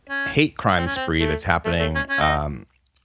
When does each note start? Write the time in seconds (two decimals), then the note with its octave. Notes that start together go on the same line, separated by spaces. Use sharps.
0.09 C#4
0.77 C4
0.86 C#4
0.96 C4
1.21 A3
1.65 A3
1.80 A3
1.96 C#4
2.10 C#4
2.20 D#4